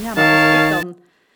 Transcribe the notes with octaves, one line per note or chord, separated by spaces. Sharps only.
D#3 A#4 C#5 F5 A5